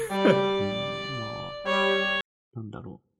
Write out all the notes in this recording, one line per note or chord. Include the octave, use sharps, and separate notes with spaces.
G3 D5
G3 C#5